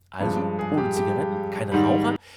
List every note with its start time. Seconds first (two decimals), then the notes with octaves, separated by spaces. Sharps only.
0.20 G2 F3 G#3
0.59 G#4
0.78 G4
0.97 G4
1.72 G#2 D#3 G3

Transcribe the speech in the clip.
Also ohne Zigaretten keine Raucher